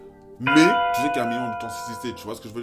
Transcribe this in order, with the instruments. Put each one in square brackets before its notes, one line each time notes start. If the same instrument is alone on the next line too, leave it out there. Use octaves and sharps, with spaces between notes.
[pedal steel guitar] B4 F5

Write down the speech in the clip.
Mais tu sais qu'il y a un million d'authenticité, tu vois ce que je veux